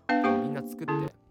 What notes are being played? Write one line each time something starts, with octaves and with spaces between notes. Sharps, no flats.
B3 D4 B4 F5
A#3 G4 C5 F5 G5 C#6
D3 C#4 E4 G#4